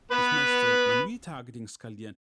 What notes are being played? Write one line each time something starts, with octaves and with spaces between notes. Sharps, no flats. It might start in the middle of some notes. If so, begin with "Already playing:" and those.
B3 B4